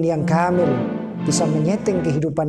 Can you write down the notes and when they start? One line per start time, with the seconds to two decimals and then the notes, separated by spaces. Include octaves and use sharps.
0.16 F3
0.48 A2 E3 G3 B3 D4
0.80 A3
1.12 B2 F3 A3 D4 F4 C5
1.44 A3
1.76 E2 C3 E3 B3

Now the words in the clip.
yang kamil bisa menyeting kehidupan